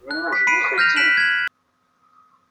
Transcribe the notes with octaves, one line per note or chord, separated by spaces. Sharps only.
F#6
B6
B5 C7 D7 D#7
F6 G6 A#6 F7
F#6 B6 D7 E7 F#7
G#6 F#7